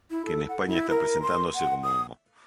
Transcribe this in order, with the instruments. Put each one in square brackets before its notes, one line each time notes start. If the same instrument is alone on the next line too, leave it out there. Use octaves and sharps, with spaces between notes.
[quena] E4
A4
F#5
E4
A#4
C6
F#5
D#6